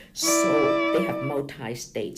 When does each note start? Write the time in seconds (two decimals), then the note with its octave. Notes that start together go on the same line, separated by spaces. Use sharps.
0.24 E4 D5